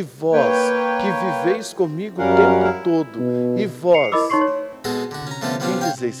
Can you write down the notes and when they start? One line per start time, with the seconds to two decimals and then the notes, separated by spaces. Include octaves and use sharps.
0.33 A#3 B4 C#5 G5
2.19 F#2 G3 C#4 A#4 F5 F#5
3.19 B2
3.94 C7 C#7 F7
4.12 E4 A#4 D#5 B5 D6 E6
4.30 D#4 C#5 C6 C#6 C7
4.41 C#5
4.84 B2 G#3 F#4 G#4 A4
5.11 D3 F#4
5.27 C#4 A#5
5.42 D3 F3 A3 B3 C#4 A4
5.60 F3 G3 B3 C#4 D4 F4
5.81 C#5 F5 G5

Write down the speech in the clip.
vós que viveis comigo o tempo todo, e vós, quem dizeis